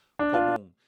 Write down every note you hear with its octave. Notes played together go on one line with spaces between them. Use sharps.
D4
D4 F4